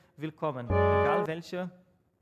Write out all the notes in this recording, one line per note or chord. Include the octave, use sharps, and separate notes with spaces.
F#2 F#3 G#3 D5